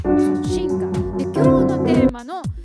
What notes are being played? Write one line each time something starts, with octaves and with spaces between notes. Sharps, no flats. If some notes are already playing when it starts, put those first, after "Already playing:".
F#2 D4 F#4
F#2
F#3
F#2
F#2
F#2
D3 C4 E4
F#2
F#2
B3
C4